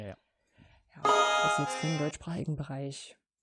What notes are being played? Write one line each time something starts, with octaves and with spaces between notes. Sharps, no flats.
G#4 D#5 F5 G#5 B5
C4